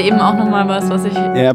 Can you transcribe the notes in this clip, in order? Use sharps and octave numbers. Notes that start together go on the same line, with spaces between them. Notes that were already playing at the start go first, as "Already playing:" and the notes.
Already playing: F#2 D3
G3 F#5
F#2
F#3
F#3 F#5